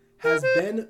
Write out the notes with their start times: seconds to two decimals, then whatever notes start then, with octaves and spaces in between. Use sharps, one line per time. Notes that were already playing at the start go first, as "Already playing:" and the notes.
0.24 A#4
0.42 C5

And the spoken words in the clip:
has been